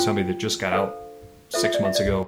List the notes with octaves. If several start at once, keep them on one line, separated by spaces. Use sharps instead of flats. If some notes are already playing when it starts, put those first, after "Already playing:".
Already playing: D4 F4 C5 G5
D4 A4 C5 F5
F4 A4 C5 E5
E5
D5
E5
D5